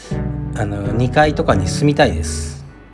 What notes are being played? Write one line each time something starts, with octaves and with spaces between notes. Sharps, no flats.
B1 B2 D3 G3
F#1 B2 D#3
G1 E2
F2 A2 D3 F#3
D#2 C#3